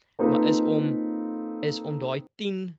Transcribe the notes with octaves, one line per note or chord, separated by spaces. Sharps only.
A#3 C4 D#4 F4 A4 B4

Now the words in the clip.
maar is om is om daai 10